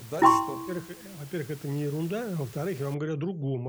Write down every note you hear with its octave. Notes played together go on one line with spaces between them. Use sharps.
E4 G5 C6 C#6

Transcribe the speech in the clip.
Дальше да. что? Во-первых, э, во-первых, это не ерунда. А во-вторых, я вам говорю о другом.